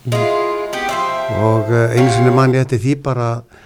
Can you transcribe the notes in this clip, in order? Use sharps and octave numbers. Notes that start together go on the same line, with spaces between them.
G#3 E4 F4
B3 G4
F3 C5 E5
C3 C#5 F5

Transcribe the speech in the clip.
Mhm. og uh, einu sinni man ég eftir því bara